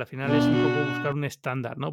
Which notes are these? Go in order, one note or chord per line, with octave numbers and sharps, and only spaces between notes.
B2 D4
F#4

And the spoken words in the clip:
Al final es un poco buscar un estándar, ¿no?